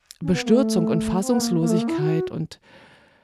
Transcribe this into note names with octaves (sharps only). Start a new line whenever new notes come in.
C#4
B3
A#3
A3
C4
B3
A#3
A#3
A3
A#3
E4
F#4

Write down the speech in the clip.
Bestürzung und Fassungslosigkeit und